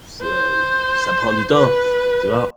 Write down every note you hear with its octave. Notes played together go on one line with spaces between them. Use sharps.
C5
B4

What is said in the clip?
ça prend du temps, tu vois.